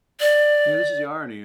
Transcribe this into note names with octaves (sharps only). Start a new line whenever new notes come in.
D5